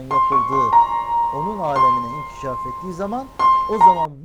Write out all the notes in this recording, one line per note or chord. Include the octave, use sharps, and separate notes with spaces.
C6
C#6
C6
A#5
C6
C6
A#5